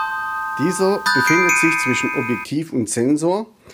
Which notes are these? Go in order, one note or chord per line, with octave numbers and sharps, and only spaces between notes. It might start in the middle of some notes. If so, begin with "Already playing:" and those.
Already playing: A5 C6 D#6 G6
B5 D#6 F#6 G6 A6
C7 D7
C#7 D#7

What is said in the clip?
Dieser befindet sich zwischen Objektiv und Sensor,